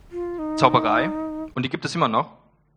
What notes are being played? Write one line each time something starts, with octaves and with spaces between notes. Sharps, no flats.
F4
D#4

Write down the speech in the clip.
Zauberei, Und die gibt es immer noch.